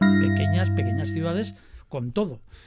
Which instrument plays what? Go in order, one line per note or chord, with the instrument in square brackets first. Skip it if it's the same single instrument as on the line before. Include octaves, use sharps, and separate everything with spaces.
[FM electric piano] G2 E4 F5 A#6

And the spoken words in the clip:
pequeñas, pequeñas ciudades con todo.